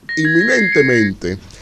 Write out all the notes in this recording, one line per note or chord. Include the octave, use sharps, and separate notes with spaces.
A#6
G#6
A#6
C7
C#7